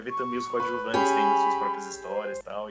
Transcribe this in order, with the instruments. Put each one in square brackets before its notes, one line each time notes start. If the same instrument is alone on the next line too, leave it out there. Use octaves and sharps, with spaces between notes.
[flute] C#6
[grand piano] B4
[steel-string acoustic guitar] C#4 [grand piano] G4 G#4 [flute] B5
[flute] C5